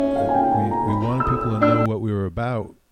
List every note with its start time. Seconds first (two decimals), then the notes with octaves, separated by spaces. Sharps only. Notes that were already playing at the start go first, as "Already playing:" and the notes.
Already playing: C#4 E5
0.16 F5
0.29 G#5
0.34 G5
0.52 G#5
0.71 A#5
0.88 B5
1.20 E6
1.26 D#6
1.62 D4 E6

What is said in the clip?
uh, we we wanted people to know what we were about